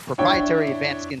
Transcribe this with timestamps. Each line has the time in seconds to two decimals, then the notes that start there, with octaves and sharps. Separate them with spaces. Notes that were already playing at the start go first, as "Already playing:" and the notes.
0.18 D4 E4 C#5 G5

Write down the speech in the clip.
proprietary advanced skin